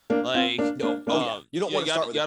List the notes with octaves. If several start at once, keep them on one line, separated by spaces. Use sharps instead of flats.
A#3 D4
C4 F4
A#3 D4
A#3 D4
A#3 D4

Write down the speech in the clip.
Like No, oh yeah, Um, you don't you want to gotta- start with you a